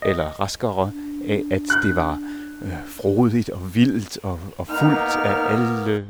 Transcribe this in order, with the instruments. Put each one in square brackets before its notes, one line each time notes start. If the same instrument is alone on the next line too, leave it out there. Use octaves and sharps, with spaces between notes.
[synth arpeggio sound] D#5
[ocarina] D4
[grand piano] F#6
[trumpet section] A#3 B3 A#4 [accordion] D#4 [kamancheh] F6